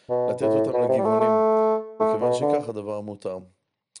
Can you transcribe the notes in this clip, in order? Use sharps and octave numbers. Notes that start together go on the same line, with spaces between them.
B2
A2
B2
C3
G3
A3
A3
A3
B2
D3